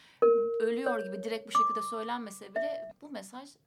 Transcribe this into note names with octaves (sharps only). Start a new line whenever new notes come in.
A#4
C#5
D6
E5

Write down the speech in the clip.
hı hı. ölüyor gibi direkt bu şekilde söylenmese bile bu mesaj